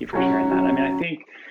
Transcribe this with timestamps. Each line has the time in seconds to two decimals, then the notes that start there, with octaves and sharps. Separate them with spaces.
0.13 F#3 C#4 F#4
0.51 F#3 C#4 F#4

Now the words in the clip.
you for sharing that. I mean, I think